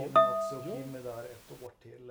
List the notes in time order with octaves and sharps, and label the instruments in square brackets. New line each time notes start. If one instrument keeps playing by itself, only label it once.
[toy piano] E5 D#6